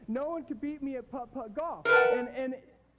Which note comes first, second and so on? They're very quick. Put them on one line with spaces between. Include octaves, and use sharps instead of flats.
A#4 B4 A5 F#5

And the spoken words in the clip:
No one could beat me at putt putt golf. And, and